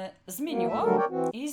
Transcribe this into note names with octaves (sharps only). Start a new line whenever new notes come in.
F#3 A#3
D2 A#2 A3 E5
D3 F#3 G3 A3 A4 A#4
A#4 C#5 D5 G5
E3 C4 F#4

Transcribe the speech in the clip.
zmieniło i